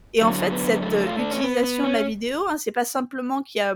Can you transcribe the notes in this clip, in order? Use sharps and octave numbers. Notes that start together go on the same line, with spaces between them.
F#2 D3 F#3
B3
A3
F4
D4
C#4
B3
B3
C#4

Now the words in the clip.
Et en fait, cette utilisation de la vidéo, hein, c'est pas simplement qu'il y a